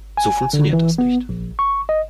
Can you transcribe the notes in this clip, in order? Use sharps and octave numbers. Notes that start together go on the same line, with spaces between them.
G#5
D3
E3
B3
A#1
C#6
D#5